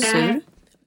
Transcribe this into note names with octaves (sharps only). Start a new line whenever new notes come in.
A3
A#3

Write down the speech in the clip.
Sur.